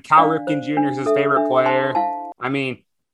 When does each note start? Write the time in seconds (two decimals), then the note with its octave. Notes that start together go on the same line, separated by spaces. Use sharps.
0.18 D4 D5 F5
0.47 C5
0.77 D4
1.06 A4 E5
1.36 D4 E5
1.66 C5 A5 C6
1.95 E4 F5 A5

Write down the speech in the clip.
Cal Ripken Jr. is his favorite player. I mean,